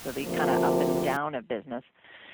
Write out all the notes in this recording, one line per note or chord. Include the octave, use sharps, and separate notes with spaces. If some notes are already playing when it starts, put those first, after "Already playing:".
D2 C3 F3 A#3